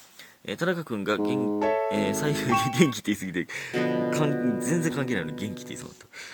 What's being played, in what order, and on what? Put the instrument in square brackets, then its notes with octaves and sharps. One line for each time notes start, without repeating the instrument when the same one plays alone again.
[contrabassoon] G#2
[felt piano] A4 C#5 E5
[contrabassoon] G#1
[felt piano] G5 C#6 E7
[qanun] B2 D3 F3 B3